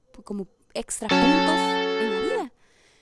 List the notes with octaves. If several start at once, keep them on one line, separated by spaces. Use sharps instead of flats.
F#3 C#4 A4 A5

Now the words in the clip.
como extra puntos en la vida.